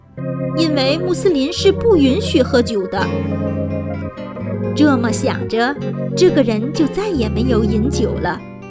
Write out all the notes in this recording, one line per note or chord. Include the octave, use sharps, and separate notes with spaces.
C#3 F3 C4 C5 D#5
F#4
G#4
A#4
C5
A#4 C#5
F2 D#3 F#3
G#4 C5
A#4 C#5
C#5
C5 D#5
C#5 F5
C5 D#5
A#4 C#5
F#2 D#3 G#3 C#4
C5 D#5
F5
C5 D#5
G#2 F#3 A#3 C5 D#5
C#5
G#4 C5
F#4 A#4
C#3 F#3 A#3 G#4 C5
C5 D#5
A#4 C#5
A#4 C#5
G#4 C5
G#4 C5
D#2 C#3 F3 G#3 F#4
F#4
F4 G#4
F#4
F4 G#4
F#4
G#4
F#4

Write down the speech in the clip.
因为穆斯林是不允许喝酒的。这么想着，这个人就再也没有饮酒了。